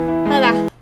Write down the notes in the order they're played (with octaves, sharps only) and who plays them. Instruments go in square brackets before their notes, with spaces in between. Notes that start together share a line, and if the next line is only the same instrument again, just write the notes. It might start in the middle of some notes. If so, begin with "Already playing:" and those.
Already playing: [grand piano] E3 B3
E4
G#3
E3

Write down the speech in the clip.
好啦，